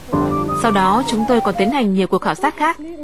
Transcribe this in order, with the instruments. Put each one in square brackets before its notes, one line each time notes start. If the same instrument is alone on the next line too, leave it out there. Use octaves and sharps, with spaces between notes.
[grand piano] G1 F2 D3 G3 D4 [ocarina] C6
[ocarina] D6
D#6
D6
C6
A#5
G#5
F5
G5
F5